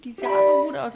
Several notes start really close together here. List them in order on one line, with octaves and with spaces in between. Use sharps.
G4 E5 B5 D5